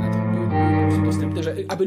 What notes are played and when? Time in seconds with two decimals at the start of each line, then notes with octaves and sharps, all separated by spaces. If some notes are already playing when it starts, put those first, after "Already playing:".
Already playing: A2 F3
0.50 G2 D#3 G3 G4 A#4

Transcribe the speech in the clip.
na to, były, były po prostu dostępne, że, aby